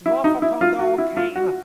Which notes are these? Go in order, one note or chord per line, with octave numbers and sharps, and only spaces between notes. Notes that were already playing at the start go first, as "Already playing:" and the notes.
E4
D#4
E4
F4
F#4
E4
F4
F#4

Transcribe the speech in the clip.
Hvorfor kom der orkaner?